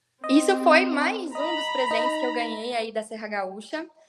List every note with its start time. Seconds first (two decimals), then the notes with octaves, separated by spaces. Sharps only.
0.24 C4 D#5
1.35 D#5 A#5 B5
1.91 D#4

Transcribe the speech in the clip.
Isso foi mais um dos presentes que eu ganhei aí da Serra Gaúcha.